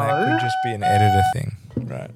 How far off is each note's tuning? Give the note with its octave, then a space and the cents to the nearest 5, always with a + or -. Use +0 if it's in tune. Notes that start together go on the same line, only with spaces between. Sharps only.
F#5 +30
F#5 +15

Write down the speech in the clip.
that could just be an editor thing, right?